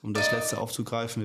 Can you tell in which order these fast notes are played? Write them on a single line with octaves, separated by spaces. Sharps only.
D5 D#4 D#5